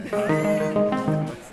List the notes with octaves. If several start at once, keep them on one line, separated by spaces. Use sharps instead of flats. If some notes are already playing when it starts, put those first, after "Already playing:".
G#3
D#3
G#3
D#3
G#3
C4
D#3